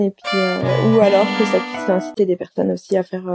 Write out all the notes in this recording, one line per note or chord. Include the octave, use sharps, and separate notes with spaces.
D5 F5
C3 G#3 B4 D5
G3 G#3 B3 D4 A#4
A#3
D#4 B4 E5 F#5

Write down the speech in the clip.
et puis euh, ou alors que ça puisse inciter des personnes aussi à faire euh,